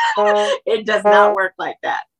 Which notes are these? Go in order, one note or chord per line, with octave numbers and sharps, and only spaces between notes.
G#3
G#3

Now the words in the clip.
it does not work like that.